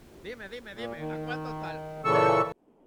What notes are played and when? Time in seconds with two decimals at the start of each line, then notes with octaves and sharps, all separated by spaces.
0.75 A#2
0.98 D#3
2.05 A#2 C#3 E3 A4 C#6 E6